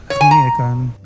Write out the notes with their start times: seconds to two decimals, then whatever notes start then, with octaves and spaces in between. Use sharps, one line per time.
0.10 C#5
0.21 G#5
0.31 A#5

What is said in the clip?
אנחנו נהיה כאן